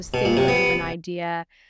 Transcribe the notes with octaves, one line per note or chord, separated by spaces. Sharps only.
B2
A#2
C3
B3